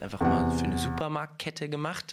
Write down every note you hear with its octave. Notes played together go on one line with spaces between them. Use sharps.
E2 C3 F#5